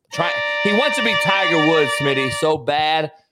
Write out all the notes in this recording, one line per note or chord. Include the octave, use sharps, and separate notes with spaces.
D5 A#5